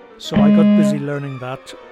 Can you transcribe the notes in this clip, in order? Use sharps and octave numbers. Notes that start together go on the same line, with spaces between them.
G#3